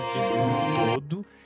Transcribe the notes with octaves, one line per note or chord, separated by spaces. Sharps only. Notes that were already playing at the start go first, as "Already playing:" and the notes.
Already playing: A#3 F4 C5
G3
A#2
C3
D3 A#3 F4 C5 G5
D#3
A#2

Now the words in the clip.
o disco no todo.